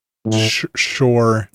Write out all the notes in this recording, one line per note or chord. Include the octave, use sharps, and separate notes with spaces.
A2